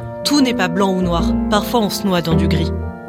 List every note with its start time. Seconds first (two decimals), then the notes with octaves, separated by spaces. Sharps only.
0.41 B3
1.19 G#3 A#3 A#4
2.31 E2 G3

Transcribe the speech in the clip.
Tout n'est pas blanc ou noir, parfois on se noie dans du gris.